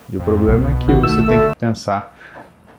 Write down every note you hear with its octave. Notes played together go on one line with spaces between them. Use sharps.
F2
C2 B2
G#1 D#3 F#4
A3 E6
D3 A3